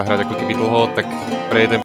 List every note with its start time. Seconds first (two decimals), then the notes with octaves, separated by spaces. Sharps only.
0.06 D#2 C4 D#4
0.17 G3
0.23 G#3
0.30 D3 F3
0.38 G3 B3
0.54 G2 B3 D4
0.78 D3 F3
1.03 D#2 F4
1.12 D#4
1.22 D4
1.27 D3 F3 C4 D#4
1.51 F2 B3 D4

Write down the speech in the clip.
hrať ako keby dlho, tak pre jeden